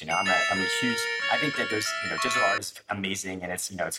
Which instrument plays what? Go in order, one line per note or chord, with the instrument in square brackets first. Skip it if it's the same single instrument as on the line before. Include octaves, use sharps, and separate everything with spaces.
[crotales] C#7 F7
[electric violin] E5 [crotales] A6
[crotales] C#7 F7
[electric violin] A#4 [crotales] A6
[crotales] C#7 F7
F6
A#6 D7
[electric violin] C#5 [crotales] F6
[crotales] A#6 D7
[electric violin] C#5 [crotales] F6
[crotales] A#6 D7
[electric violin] E5 [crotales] F6
[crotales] A#6 D7
[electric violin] E5 [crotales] C#6
[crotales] E6 A6 C#7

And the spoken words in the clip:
You know, I'm a I'm a huge. I think that there's you know digital art is amazing and it's you know it's